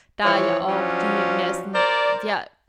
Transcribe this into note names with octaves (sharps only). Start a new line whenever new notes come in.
E3 F3 C#5
F3 F#3 C#4 D4
A#4 C5 D5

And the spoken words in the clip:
da ja auch die meisten ja,